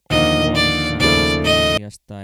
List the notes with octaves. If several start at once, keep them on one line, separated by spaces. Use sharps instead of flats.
D#2 D3 F3 A#3 D#5
D5
D#2 C#3 F3 A3 D5
D#5